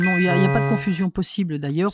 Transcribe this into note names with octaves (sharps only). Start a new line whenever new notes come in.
G6 B6 D#7
C#3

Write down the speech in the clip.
Non, il n'y a, pas de confusion possible d'ailleurs.